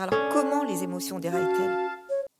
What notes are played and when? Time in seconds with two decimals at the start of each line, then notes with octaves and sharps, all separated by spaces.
0.12 C#4 D4 A4
1.32 F#4 F5 A5
2.10 C#5